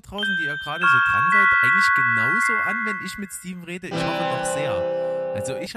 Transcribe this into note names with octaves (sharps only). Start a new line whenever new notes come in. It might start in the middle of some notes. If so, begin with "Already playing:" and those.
G6 G7
C#6 F6 G#6 E7
F#6 B6
C7
C3 E3 G3